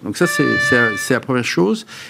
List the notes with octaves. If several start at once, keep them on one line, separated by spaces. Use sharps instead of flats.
D5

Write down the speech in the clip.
Donc ça, c'est la première chose.